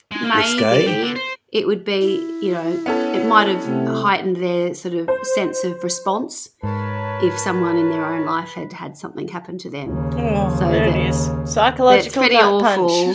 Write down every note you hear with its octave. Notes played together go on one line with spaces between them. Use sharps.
G#3
A#3
F5
D5
G4
D3
C5
E4
B3 C#4 A4
C3 A3
C5
G#2 A#4 B4 C#5 A5
D#2 C#3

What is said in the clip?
it. Maybe it would be you know it might have heightened their sort of sense of response if someone in their own life had had something happen to them Oh, So there that- it is. Psychological pretty awful.